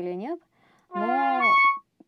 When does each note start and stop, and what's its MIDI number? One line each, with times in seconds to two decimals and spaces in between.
0.93 1.37 65
1.40 1.67 85